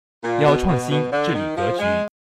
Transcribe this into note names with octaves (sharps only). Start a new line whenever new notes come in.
A#2
B2
B2
B2
D3
D#3
F3
G#3